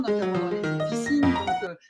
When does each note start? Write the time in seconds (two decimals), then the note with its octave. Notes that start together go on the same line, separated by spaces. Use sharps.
0.08 G#3
0.22 F#3
0.35 F3
0.51 G#3
0.63 D#3
0.80 D#5
0.92 A#3
1.06 A#6
1.23 F2
1.36 A#5
1.47 F#5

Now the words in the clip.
notamment dans les officines. Donc